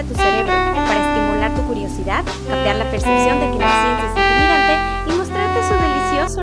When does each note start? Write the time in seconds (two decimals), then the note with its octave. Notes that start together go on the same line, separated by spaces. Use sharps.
0.19 G4
0.47 F#4
0.76 D4
2.46 C4
3.03 B3
3.60 A3
4.17 G4
5.31 F#4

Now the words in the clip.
a tu cerebro, para estimular tu curiosidad, cambiar la percepción de que la ciencia es intimidante y mostrarte su delicioso